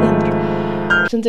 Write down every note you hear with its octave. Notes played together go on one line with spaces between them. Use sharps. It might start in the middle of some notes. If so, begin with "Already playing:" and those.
Already playing: G#1 G#2 F3 A3
F6 G6